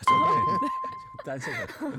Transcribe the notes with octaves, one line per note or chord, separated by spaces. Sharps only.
C6